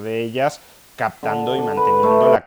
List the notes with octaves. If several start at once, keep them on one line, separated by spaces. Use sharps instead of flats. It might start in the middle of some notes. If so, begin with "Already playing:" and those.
D3
D4
B4
A3